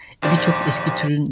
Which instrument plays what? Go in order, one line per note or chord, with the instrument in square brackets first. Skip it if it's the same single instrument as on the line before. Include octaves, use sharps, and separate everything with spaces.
[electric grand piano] A#1 D#2 C5 D5